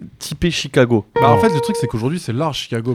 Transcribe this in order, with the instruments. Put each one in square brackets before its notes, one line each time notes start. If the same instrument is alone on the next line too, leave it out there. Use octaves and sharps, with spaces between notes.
[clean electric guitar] A#4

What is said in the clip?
typé Chicago? Bah, en fait, le truc, c'est qu'aujourd'hui, c'est large Chicago.